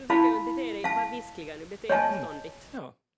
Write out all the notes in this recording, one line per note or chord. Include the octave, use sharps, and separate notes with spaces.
E4 F5 A5 B5
F5 A5
C#5 D#5 G#5 A5